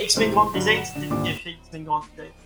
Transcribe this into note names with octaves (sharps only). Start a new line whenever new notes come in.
E2 G#2 C3 A3 C5
G2 D3 F#3 G3
F#5 E7
D3
D#1 G#1 A#2 D3 D4 D6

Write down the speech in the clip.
X-Men Grand Design, c'était lui qui a fait X-Men Grand Design.